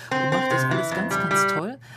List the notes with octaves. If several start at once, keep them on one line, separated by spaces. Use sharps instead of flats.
C4
C4
C3
E3
F2
G3
G3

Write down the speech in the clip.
und macht das alles ganz, ganz toll,